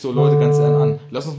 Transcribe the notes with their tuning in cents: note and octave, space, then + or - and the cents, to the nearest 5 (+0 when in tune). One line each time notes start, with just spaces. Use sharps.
D3 -5